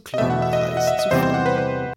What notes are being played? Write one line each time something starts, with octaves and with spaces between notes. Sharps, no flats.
D#5
E2 B2 A3 E5
F#5
E5
D#5
F#5
E5
D#5
E2 C3 E3 G3 C4 C5
C5
F#5
B4
B4